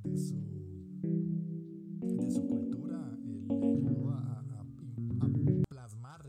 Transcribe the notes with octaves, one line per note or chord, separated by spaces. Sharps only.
D3 F#3
E3 G3
F#3 A#3
B3 D4
A#3 C#4
A#3 C#4
A#3 C#4
A#3 C#4
B2 D3
B2 D3
A#2 C#3
A#2
G2 B2
A#2 C#3
B2 D3
D3 F#3